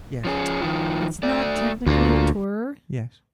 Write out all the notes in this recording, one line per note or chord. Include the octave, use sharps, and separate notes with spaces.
F3 C#4 G#4
D#3 F3
A3 D5
D2 A#2 F4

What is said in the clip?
Yes. It's not technically a tourer, Yes.